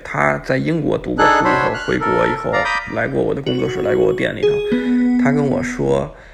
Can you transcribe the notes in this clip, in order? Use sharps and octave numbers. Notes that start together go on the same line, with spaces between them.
D4 D#4 G#4 A4 F#6
D4 F#4 C5 C#5 B5 C6
F6 F#6
A4 A#4
D5 F5 A#5
A#5 B5 D6 D#6 G6
F#4
G#4
B3